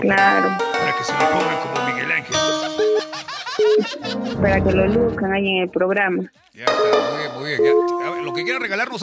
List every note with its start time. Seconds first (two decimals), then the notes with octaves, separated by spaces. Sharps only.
0.18 G4
0.59 A#4
0.74 F#4
1.09 D4
1.20 D#3
1.40 E3
1.76 B3
2.32 D#4 D6
4.01 B2 G#3 A#3 C4
4.32 A#1 F2 B2 D3 D#3 G3
4.73 D2 G#2 D#3 E3 G3 A#3
6.67 D#5
6.93 D5
7.58 F4